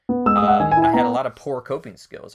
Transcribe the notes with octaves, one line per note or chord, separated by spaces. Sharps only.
B3
G#3 E6
D#6
G#3
F#5
D#3 G#5
G#5
E4
G#5
B3 A#5